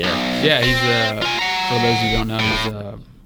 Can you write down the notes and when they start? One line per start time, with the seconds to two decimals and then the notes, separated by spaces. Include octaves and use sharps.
0.03 B1
0.63 C4
1.22 F4 G#5
1.39 F#5 A#5
2.39 A2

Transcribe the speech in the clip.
Yeah, Yeah, he's a. For those you don't know, he's a